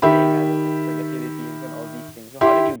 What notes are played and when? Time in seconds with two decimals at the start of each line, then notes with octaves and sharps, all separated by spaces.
0.02 D#3 G4 E5 B5
2.41 E4 G4 C6